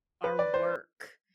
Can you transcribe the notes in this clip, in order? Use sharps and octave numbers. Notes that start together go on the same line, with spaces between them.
B4
D5
C5